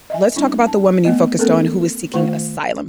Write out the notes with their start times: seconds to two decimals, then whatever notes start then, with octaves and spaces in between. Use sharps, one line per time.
0.10 D#5 E5 G#5
0.36 G3 C4 D4 E4
0.67 A5
1.05 A3 B3 D#5
1.39 A3 B3 C#4 A4 A#4
2.14 D#3 A3 F4 C5 F5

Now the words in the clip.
Let's talk about the woman you focused on who was seeking asylum.